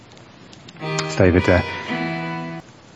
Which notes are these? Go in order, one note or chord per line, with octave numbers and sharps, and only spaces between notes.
D#3 G4
A#4 B4
E3 B3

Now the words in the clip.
As David uh,